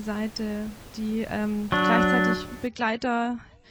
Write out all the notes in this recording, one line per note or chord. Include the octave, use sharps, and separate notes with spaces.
F#3 D4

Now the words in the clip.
Seite, die ähm, gleichzeitig Begleiter